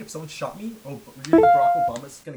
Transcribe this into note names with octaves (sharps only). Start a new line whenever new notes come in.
E4
A4
F5